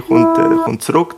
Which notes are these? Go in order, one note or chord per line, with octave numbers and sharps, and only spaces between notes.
E4